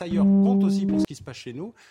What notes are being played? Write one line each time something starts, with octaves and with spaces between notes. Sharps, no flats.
G3
D#4